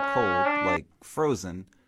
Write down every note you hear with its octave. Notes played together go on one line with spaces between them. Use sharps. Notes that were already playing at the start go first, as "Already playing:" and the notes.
Already playing: C#4
D4